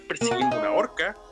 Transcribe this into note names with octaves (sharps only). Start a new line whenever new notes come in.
A#3
F#4
G#4
D#4